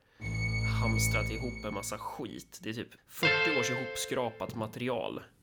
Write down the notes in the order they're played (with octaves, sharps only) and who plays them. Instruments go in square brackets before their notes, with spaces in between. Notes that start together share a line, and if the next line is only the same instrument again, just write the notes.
[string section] A1 C#7
[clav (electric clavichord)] A4 C5 F5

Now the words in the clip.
hamstrat ihop en massa skit. Det är typ 40 års ihopskrapat material.